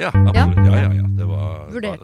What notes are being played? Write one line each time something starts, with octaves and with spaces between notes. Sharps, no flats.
G2
F2
G2